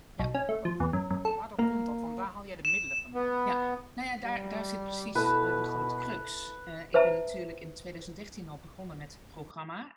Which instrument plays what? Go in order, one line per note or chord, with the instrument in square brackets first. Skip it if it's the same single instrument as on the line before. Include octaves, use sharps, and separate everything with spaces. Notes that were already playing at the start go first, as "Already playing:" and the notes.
[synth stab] B1
C#4
A3
F3
E2
F#2
F#2
A4
[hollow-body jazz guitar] A#3
[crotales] E7
[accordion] B3
[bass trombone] G3
[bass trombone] B2 [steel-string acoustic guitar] E4 A4 [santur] B4
[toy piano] B4 C5 E5 A5 A#5